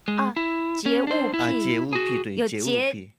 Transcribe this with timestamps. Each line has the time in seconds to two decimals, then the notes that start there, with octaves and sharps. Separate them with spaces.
0.08 G#3
0.37 E4
0.86 C#4
1.07 D4 C5
1.34 E4
1.93 F#4 G#4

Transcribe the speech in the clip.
啊，洁物啊，癖戒物癖对，有戒物洁癖。